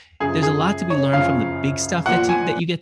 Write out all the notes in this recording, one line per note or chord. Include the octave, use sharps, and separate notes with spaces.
F#2 C#3 F3 G#4
G#4
C#5
F#2 C#3 F3 F5
A#2 F3 F#5
G#5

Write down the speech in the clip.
there's a lot to be learned from the big stuff that you, that you get